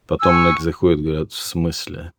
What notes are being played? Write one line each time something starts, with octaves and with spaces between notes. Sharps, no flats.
F#5 G#5 C#6 E6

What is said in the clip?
Потом многие заходят, говорят, в смысле?